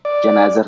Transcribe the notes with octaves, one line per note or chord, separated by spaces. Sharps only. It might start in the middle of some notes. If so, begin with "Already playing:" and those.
D5